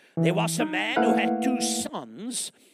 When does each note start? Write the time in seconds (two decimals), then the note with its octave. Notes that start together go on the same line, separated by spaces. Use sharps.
0.17 E3
0.60 D#4
0.96 A3 A#3 E4 B4 F5 F#5